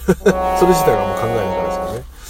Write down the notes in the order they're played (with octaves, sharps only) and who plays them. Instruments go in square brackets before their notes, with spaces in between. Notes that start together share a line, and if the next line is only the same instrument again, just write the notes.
[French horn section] F2 G#2 F#3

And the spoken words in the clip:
それ自体がもう考えだからですけどね。